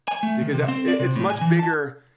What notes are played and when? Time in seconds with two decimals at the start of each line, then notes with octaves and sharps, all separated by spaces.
0.08 G#5
0.23 A3
0.41 D#3
0.54 C3
0.68 C4
0.88 D5
1.00 C3
1.16 A2
1.30 G#5
1.41 E3
1.59 A5